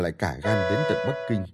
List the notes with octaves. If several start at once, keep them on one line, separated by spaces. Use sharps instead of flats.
B4 C#5 E5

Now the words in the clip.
lại cả gan đến tận bắc kinh